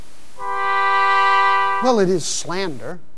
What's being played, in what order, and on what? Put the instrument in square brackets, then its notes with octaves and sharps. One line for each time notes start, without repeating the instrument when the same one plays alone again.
[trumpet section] G4 B4 B5 C6